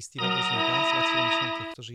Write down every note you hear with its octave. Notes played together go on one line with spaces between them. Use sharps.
F#3 A#4 A#5 D#6
E4